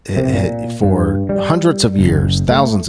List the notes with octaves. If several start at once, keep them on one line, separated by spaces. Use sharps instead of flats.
C3
A#2
G2
G3
F#1
A3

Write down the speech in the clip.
eh, eh, for hundreds of years, thousands